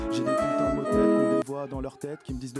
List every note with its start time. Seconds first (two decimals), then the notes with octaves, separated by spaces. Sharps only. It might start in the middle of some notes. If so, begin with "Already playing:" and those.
Already playing: A3 C#4 E4
0.26 D#5
0.37 A3 D4 F#4 E5
0.84 G#3 B3 E4 G#4 D#5